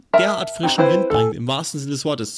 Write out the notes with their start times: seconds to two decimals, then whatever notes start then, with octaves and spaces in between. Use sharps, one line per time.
0.13 A#4 E5 A5
0.63 C4 D#4 F#4
0.78 C4 E4 B4 C5
1.10 A4 G#5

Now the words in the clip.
derart frischen Wind bringt, im wahrsten Sinne des Wortes.